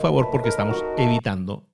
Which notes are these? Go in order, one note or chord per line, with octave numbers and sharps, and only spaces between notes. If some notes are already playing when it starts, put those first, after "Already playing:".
Already playing: F#3 A#3 D#4 D#5
A3 B4
A#4
D#4
F#4
A3